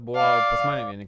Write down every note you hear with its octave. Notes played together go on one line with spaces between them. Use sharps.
D5 F5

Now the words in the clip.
buvo pas mane vieni